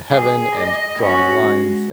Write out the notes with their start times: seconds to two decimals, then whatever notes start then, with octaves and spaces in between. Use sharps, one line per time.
0.11 G#4
0.55 D#5
1.00 C#4 F#4
1.43 G#3